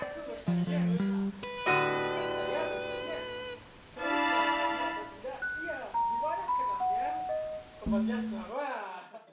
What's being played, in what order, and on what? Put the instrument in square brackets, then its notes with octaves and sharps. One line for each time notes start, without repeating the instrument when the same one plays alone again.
[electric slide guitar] D5
F3
F3
G3
[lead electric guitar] B4
[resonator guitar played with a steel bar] A2 D3 [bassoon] G3 [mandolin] F#4 D#5
[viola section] D4 E4 D5 F5 A5 B5
[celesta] F#6
A#5
B5
F#5
D#5
[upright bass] A3